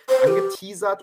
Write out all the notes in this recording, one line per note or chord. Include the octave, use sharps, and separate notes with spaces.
C5
G4